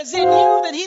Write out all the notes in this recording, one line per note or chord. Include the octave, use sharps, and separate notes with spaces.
F#4 G#4 C5 F5 G#5